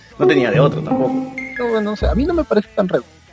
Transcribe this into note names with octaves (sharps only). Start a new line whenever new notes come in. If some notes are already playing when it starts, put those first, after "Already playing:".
F#4
D#3
C4
C7
G#6
B1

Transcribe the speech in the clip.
no tenía de otro tampoco. No, bueno, o sea, a mí no me parece tan redondo.